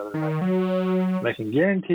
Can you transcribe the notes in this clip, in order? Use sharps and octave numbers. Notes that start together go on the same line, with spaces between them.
D#3
F#3